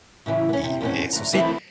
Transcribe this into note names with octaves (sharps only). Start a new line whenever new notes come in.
A2 C#3 E3 F#3
B3 C#4
C3
F2 G#2 B2 A#3 C4 C#4
D2 F#3 A#5
D#3 E3 A3 B3 C4 E4